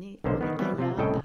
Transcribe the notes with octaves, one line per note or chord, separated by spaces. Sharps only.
B1 D3 A#3 C5
D#3 B3
E3 F#3 G3 B3 C4
C3 C4 F4
C2 A2 C#3 A4 D#5 G5